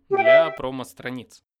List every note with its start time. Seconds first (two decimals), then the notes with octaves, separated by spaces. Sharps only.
0.11 G4
0.17 G5
0.23 E5